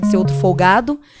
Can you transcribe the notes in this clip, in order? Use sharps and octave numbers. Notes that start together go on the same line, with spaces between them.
G#3
C#3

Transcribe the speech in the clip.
de ser outro folgado,